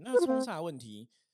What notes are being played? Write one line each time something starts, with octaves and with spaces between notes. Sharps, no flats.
B4
F4
C4